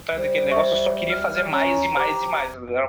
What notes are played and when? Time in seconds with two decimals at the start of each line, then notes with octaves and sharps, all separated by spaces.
0.17 G3 C5
0.51 E5 C#6
1.09 F6
1.52 C#4 A#5
1.97 G4 C5 D6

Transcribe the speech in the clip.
trás daquele negócio, eu só queria fazer mais e mais e mais. Era